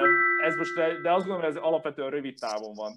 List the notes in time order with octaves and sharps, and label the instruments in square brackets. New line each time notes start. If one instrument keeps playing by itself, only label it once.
[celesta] F4 E6 G6 B6